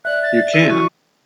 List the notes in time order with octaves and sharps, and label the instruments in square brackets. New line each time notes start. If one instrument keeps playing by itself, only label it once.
[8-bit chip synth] D5 E5 [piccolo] F#6
[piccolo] A6
[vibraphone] E4 [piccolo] D#7
[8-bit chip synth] E3 [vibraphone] F#4 [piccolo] C#6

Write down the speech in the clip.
You can't.